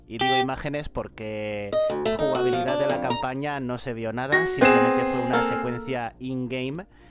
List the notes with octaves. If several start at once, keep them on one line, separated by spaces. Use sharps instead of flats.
G4
D#5
D2
A3
D#4
F#4
F3
D4
F2
A#5
F#4 A#6
B3 C4 G#4 B4 E7
A#3 A4 A#4